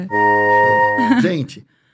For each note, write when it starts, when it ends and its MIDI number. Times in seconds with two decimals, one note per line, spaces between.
0.11 1.12 44
0.11 1.12 82